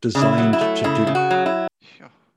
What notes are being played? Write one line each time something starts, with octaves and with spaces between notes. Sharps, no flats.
C#3 D4
E4
F#3
E4
A3
C#3 E4
C#3
F#4
F#3
E4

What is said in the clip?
designed to do.